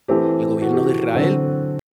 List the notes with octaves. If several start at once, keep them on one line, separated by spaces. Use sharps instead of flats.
E3 A3 C4 G4
F#4
G4
F#4
D3 F#3 C4 F#4